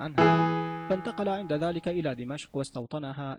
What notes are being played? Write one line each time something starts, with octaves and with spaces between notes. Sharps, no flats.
E3 G#4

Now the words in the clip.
عنها. فانتقل عند ذلك إلى دمشق واستوطنها